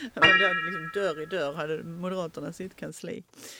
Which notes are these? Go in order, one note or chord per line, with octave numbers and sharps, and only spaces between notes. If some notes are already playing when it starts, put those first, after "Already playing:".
E6 G#6 A#6 D7 F7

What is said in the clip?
men då, liksom, dörr i dörr hade Moderaterna sitt kansli.